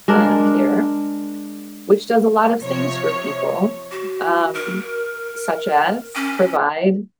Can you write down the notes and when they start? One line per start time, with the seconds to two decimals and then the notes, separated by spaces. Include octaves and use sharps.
0.08 G#3 D4 A#4
2.61 C3 F3 C#5
3.92 F#4
4.54 A#4
6.15 C#4